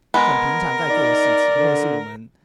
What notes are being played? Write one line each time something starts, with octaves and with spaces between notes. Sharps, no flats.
G#3 B3 A#4
D#4 D5
D3